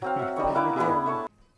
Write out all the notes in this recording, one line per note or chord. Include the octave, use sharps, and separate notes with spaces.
F#3 C4 F5
E5 F#5
G3 D#4 C#5
A#3 E4 B4 D6
B3 D4 E4 G#4
A3 C#5 A5